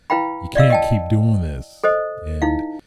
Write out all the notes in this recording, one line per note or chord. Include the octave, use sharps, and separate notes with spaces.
E4 B4 F5 G5 B5
D5 D#5 F5 E6
D#5 G5 A5
A4 C5 D#5
D#4 E4 F5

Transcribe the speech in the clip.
you can't keep doing this. And